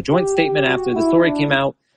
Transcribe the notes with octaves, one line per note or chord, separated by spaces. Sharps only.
G4
G4
F#4
E4
D4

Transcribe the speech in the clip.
joint statement after the story came out.